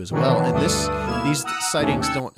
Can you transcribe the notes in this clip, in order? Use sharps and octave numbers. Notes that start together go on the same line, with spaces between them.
B2 D#3 E3 F#3 D4 F#4
D2 G2 A3 D4 A4 D#6
B2 A#3 E4 F6 G#6 E7
F#5 A#5 D#6 E6 F#6
D#2 G#2 C3 A3 C#4 D4
G5 A5 E6 F#6 G#6 C#7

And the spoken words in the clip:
as well. And this these sightings don't